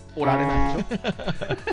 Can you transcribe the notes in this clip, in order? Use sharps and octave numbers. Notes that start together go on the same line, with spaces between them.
C#3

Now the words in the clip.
おられないでしょ